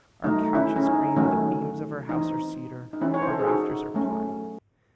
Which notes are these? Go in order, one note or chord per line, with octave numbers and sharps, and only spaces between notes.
D#3 F#3 A3 D#4
C#4 E4
C#4
D#4
D#3 F#3 A3 C#4
E3 C4 D#4
D#4
E3 C4 C#4 E4
C#5
C5
A4
G#4
D#4 F#4
F#3 A3 C#4